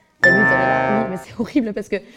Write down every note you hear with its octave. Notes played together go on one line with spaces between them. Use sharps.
D#2 C3 A6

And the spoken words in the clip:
t'as vu, t'en es là. Oui, mais c'est horrible parce que